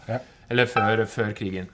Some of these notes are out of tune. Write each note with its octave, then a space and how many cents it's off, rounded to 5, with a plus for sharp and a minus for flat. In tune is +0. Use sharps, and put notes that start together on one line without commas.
G5 +0 E6 -20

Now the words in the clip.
Ja. Eller før, før krigen.